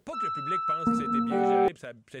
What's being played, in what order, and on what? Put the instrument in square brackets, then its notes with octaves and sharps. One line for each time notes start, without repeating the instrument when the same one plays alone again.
[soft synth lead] E6
[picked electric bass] A#3
[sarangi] G3 [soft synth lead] F#5